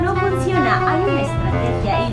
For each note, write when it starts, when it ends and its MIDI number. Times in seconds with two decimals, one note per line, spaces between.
0.16 0.28 66
0.30 0.45 60
0.54 0.79 66
0.80 1.04 66
1.07 1.24 61
1.27 1.48 64
1.51 1.81 41
1.91 2.04 64